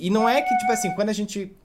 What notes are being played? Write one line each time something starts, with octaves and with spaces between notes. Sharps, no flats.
F#5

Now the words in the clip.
E não é que, tipo assim, quando a gente.